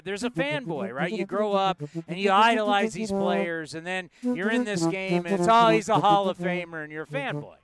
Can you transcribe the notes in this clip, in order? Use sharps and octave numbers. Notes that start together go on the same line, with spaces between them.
B3
E3
D3
E3
F3
G3
F3
A3
G3
B3
A3
G3
F3
D3
E3
F3
A3
A3
B3
B3
A3
A3
G3
B3
A3
B3
F3
E3
F3
G3
F3
F3
E3
D3
E3
G3
F3
D3
D3